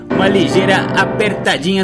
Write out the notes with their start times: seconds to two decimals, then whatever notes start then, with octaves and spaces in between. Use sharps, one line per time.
0.10 D2 G2 B2
0.51 C3 G3 D4 G4
0.91 D2